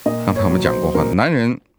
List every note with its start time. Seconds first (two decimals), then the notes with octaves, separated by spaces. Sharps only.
0.06 A#2 D#5
0.36 C#5
0.50 F#3
0.65 C5
0.95 A#2 A#4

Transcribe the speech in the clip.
刚才我们讲过哈，男人